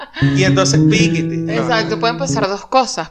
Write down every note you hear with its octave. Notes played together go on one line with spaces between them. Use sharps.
C#3
C#3
D#3
F#3
E3
C#3